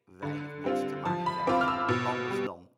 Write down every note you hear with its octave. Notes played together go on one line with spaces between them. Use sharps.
D3
G3 C4 F4
F3 A5
B5
C4 F4 D6
F6
E6
B2
G3